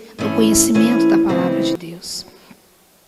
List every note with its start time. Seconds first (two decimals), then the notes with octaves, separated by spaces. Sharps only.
0.19 G#2 E3 A3 C#4
0.74 G#2 E3 A3 C#4
1.29 D2 C#3 E3 G#3 C4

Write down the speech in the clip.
no conhecimento da palavra de Deus.